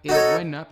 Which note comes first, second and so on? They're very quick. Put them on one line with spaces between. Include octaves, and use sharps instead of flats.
F#4 D#4 A4 C#5